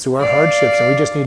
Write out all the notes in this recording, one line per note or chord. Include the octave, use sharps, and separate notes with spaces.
D5 F5